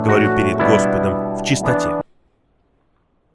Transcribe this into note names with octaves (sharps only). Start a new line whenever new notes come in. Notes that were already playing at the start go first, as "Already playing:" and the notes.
Already playing: A2 E3 A3 D4
F#4
B2 G3 B3 D4 E4
E3 B3 D4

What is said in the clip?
говорю перед Господом в чистоте,